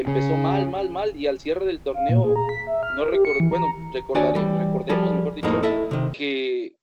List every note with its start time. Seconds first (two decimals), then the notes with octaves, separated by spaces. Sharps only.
0.07 C#3
1.94 F5
2.09 A#2
2.24 G#4
2.36 A#5
2.49 B6
2.67 E5
2.83 F6
3.01 A#4
3.13 G4
3.25 C#7
3.40 E3
3.51 A#5
4.15 D#2 D4 F#4 C#5 D5 G#5
4.35 E3 G3
4.89 F3 G3 G#4 A4
5.43 F2 A2 F3 G#3 A#3 D#4
5.63 E4 A4 D#5 E5
5.91 C3 D#3